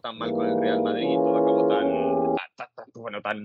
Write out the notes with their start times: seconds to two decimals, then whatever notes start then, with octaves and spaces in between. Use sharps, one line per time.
0.18 G#2 E3 G3 A#3
0.98 E3 A#3 C#4 F4 G#4
1.78 E2 E3 A#3 C#4 G4